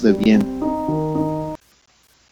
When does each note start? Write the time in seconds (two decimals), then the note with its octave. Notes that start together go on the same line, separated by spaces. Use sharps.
0.07 G3
0.34 C4
0.62 D#4
0.88 D#3
1.15 D#4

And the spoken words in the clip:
de bien.